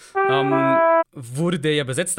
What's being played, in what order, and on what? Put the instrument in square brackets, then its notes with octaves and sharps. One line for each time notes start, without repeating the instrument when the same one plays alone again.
[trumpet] G4
E4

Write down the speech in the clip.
ähm, wurde der ja besetzt.